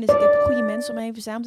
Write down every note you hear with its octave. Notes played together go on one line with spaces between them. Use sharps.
D5